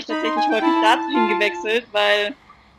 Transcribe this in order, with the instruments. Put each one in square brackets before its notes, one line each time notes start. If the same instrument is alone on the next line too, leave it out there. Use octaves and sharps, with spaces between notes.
[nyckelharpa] D#4 [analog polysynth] B5
[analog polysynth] C6
G#5
G5
[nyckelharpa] E4 [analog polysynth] A5
[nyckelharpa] F4